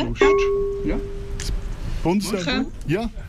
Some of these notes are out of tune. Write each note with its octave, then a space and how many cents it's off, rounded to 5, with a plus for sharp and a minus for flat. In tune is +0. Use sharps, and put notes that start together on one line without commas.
G4 +30